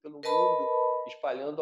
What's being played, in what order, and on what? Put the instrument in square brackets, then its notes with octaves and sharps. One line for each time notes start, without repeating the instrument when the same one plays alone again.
[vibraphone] A#4 B4 D#5 A5 B5